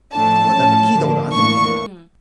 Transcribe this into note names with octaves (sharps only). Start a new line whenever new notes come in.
A2 F3 A3 D4 A5
A2 F3 C#4
D3 F3 A#3 D4
A2 E3 A#3 D4 C#6